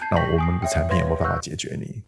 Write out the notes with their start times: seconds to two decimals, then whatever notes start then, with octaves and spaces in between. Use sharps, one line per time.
0.01 A5 G6 G#6 C7
0.16 G5 C#6 G6 A#6 B6 F#7
0.38 G#5 D#6 C7
0.62 C#5 E5 G5
0.89 B4 C#5 F5 C6 G#6 A#6
1.22 F5 F#5 C#6 E6 F#6 G6